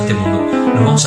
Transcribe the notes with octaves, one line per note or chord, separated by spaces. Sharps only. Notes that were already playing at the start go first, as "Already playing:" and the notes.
Already playing: G#3
E4
D4
C4
B3
A3